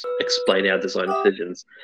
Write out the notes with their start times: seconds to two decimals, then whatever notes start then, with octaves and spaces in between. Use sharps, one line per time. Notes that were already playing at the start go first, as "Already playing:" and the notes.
0.04 B4 E6
1.08 G4 E5 F#5 D#6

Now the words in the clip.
explain our design decisions.